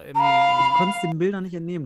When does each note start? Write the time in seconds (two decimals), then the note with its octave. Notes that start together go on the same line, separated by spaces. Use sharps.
0.15 A#5
0.20 F5 B5